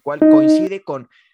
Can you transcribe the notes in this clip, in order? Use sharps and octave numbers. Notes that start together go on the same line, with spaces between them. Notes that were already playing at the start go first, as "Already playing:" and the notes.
D#4